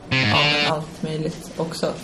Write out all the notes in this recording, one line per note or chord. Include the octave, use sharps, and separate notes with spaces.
C3
G#2
D3